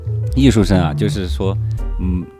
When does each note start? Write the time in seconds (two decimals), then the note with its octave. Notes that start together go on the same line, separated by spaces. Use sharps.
0.06 A2
0.30 C2
0.61 D1
0.74 D3
1.29 C#2
1.44 A2
1.77 E1
2.02 D2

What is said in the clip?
艺术生啊，就是说，嗯，